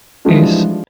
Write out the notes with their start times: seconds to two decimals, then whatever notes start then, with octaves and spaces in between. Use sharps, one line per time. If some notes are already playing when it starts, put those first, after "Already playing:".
0.25 E3 F3 G3 G#3 D4